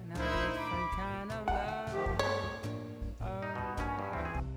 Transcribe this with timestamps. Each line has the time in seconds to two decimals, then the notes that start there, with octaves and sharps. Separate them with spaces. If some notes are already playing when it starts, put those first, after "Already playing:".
0.18 D#4 E4 A#4 C5
0.57 B5 D6
1.48 F#5
1.93 D#3 F3 G4
2.19 C#5
3.42 D#4
3.55 B2
3.80 C#4
3.99 G2
4.13 C4
4.25 G#4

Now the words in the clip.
a different kind of love. Oh, oh,